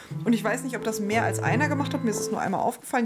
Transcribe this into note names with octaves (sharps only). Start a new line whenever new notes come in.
E3
C4
A3
A2
E3
C4
A3